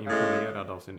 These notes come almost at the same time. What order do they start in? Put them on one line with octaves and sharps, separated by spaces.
C#3 A2 G#3